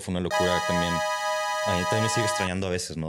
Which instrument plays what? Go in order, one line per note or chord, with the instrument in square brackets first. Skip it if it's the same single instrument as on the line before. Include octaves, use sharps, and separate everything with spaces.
[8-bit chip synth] D#5 G#5 B5